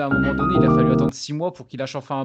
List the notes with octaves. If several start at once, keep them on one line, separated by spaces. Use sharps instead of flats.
C2 F6
D#6
C3 D#3 A#3
D6